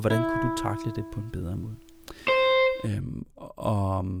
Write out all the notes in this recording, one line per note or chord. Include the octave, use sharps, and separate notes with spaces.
E4
C5